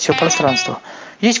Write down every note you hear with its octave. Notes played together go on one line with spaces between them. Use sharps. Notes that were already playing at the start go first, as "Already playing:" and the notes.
C4
D#4
F#4
E4
F#4